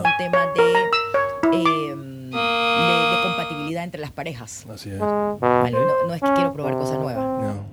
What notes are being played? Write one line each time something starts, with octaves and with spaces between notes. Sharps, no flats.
G#5
C#5
A#4
A#5
E6
C#5
E4
D6
A#3 D#6
G#3
B2
C5
C#4
C3
C4